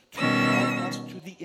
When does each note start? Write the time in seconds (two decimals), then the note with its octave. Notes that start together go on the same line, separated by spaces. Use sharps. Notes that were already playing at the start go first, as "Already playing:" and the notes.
0.17 B2 D#3 G3 C#4 E6 A#6